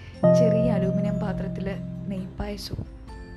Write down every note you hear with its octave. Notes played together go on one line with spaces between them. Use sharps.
C3 F3 D#5